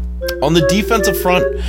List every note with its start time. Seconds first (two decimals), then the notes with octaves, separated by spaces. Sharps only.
0.21 F4 C5
0.40 E4 F#4
0.59 E4 F#4 C#5
0.79 F4 G4
0.97 F4 G4 D5
1.16 F#4 G#4
1.27 G4
1.35 F#4 G#4 C#5